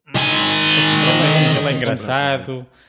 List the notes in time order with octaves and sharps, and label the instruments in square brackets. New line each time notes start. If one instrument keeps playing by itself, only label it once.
[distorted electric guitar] D#3 G#5